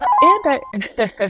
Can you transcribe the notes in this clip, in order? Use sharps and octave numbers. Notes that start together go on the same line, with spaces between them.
F#5
B5
G#5
C6